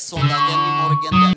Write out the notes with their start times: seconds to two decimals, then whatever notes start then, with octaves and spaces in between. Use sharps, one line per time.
0.17 C#3
0.22 D3 E6
0.37 C#6
0.52 C#6
1.12 F#3 D#6